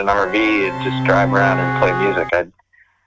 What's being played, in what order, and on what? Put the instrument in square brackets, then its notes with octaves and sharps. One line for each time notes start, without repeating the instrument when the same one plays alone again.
[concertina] C#4 F#4 C5
[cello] C3 [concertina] C5 A5 C6
[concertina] F#4 G#4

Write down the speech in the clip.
an RV and just drive around and play music," I'd